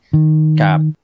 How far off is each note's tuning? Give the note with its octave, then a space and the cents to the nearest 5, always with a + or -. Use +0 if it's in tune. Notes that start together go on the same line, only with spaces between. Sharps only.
D#3 -5